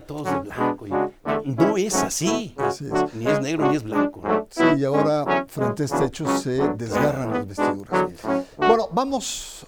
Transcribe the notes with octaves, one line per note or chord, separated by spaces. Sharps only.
D3 F#3 C#4
B2 G#3 B3 D4
C#3 G#3 D4 F#4
E2 D3 A3
C#3 E3 G#3 C#4 E4
G#2 F#3 A3 C#4
E2 B2 A3 E4
C#2 C#3 G#3 C#4 F#4
D3 F#3 A3 D4 F#4
C#2 C#3 G#3
A2 G#3 D4 F#4
G#2 G#3 D4
G#2 F#3 A3 D4
B2 F#3 B3 E4
G#2 G#3 C#4
E2 D3 F#3 C#4 E4
F#2 C#3 G#3
C#3 E3 B3 D4 F#4
C#2 C#3 F#3 C#4
D2 D3 F#3 B3 D4
G#2 G#3 B3 F#4
A2 E3 B3
G#2 G#3 B3 D4 F#4
E2 D3 F#3
A2 F#3 C#4
D2 D3 A3 D4 F#4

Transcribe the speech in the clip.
todos de blanco. y No es así. Así es. Ni es negro ni es blanco, ¿no? Sí, y ahora frente a este hecho se desgarran las vestiduras. Bueno, vamos